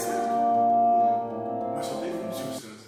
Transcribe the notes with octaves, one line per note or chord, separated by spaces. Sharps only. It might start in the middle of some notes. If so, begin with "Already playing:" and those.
Already playing: A#2 G3 F5 C6
D4 D6
A#3
D4
A#2
G3
G3
A#3
A#2
A2
C4
C4
G3
A2 C6
G3
D6
A2
C6
C4